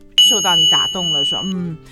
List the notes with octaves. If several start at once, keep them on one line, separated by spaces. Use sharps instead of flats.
F#7